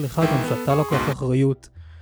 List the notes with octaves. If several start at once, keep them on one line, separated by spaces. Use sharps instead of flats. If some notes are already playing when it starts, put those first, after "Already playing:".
G#2 D#3 E3 E5 G5
B3 A4
G#4 C#6
D2 G#2 B2 F#4 C6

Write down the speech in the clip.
לך גם שאתה לוקח אחריות,